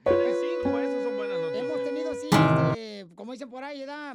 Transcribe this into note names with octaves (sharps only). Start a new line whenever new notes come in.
F4 B4 C#5
C#4
A1 C3 D#3 G#5